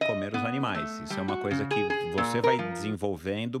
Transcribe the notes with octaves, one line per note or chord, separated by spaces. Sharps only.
D#5
B3
A3
G3
F#4
C#3
G#4
G#4
A#2
A#4
F3